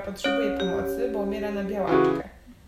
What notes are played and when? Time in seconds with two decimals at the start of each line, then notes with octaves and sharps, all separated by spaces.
0.24 C#4 C#5
0.60 G4
1.87 C#3 E3 F#4